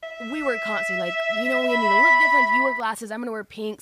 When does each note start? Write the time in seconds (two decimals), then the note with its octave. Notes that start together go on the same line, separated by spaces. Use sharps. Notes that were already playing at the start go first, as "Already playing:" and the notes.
0.03 E5
1.69 B5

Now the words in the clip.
we were constantly like, you know, we need to look different. You wear glasses, I'm going to wear pink.